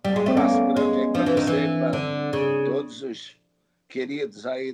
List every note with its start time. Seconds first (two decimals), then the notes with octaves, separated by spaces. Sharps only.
0.05 G3
0.16 G#3
0.26 A3 C4
0.37 A#3 B3 C#4
0.76 G#3
1.15 F3 C4 D4
1.26 E3
1.37 D#3
1.47 E3
1.93 D3
2.33 C#3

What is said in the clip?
Um abraço grande aí para você e para todos os queridos aí